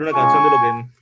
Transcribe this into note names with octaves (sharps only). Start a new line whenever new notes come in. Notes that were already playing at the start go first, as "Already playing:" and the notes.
G#3 C#4 F4 G#5 C#6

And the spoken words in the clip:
una canción de lo que